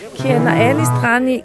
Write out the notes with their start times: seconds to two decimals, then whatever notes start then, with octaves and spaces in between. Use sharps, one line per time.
0.19 C3
0.29 D3
0.38 E3
0.48 E3
0.58 A2
0.78 B2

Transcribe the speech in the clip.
ki je na eni strani